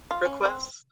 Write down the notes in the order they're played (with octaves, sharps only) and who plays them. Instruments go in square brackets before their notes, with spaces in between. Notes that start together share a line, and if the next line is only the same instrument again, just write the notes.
[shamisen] F4
C#4
C4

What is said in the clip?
request.